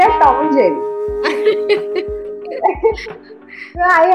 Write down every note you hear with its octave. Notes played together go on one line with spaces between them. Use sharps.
D#4 G#4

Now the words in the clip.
are Tom and Jerry I